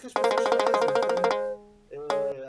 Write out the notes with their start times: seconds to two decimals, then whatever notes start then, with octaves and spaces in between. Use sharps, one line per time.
0.16 G#3 C5
0.24 A#3
0.31 G#3
0.38 A#3
0.46 G#3
0.52 A#3
0.59 G#3
0.67 A#3
0.74 G#3
0.81 A#3
0.88 G#3
0.95 A#3
1.02 G#3
1.09 A#3
1.17 G#3
1.24 A#3
1.31 G#3
2.10 G#3 C#5